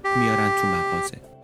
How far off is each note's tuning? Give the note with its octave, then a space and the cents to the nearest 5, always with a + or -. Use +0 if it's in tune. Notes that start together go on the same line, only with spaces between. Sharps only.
G4 +5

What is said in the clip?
میارن تو مغازه.